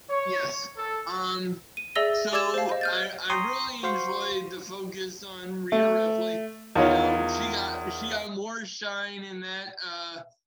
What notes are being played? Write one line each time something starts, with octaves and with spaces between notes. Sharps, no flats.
C#5
A4
D#7
G#4 D5 E5 E6 A#6 G7
G4 D5 D6 E6 G#6 E7
C5 F5
C5 D#5
F6 G6 A6
G5 A#5 C6 C#6 D#6
F#4 C5 F5 C6 C#6
A3
E2 D#3 F4 C#5 D#5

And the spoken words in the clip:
Yes. Um. So I I really enjoyed the focus on Rhea Ripley. You know, she got she got more shine in that uh,